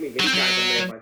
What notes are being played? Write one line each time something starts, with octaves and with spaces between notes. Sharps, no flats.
F#3
C4
F#3